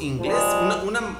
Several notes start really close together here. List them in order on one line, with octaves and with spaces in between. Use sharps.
F3 G3 G#3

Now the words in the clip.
inglés. Una, una